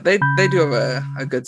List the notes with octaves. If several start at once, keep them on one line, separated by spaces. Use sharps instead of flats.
C#3 B5 G6